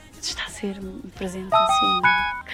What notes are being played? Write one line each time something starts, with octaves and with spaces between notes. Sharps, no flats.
E5 A5 D#6 E6
G5 D#6
G#5 B5 F#6 C#7